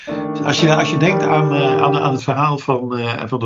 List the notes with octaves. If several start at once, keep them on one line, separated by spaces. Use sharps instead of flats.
D#3 A3 D4
D#3 A3 D4
D#3 G3 D4 G4
D#3 G3 D4 G4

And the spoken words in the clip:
Als je, als je denkt aan, uh, aan, aan het verhaal van, uh, van The